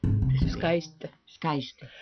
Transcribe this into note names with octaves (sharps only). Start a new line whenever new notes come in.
G#2
C3
D#3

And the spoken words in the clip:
Skaisti. Skaisti.